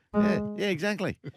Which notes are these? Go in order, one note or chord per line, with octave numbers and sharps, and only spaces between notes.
G#3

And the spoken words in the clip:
Yeah, yeah, exactly.